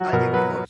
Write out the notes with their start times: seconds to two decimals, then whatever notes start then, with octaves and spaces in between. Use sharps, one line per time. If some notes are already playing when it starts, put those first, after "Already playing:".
Already playing: F#3 F#4
0.13 B2 A#4
0.33 F#3 B4